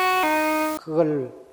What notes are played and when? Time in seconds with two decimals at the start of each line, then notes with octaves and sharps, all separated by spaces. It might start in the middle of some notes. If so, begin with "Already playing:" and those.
Already playing: F#4
0.24 D#4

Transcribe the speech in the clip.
그걸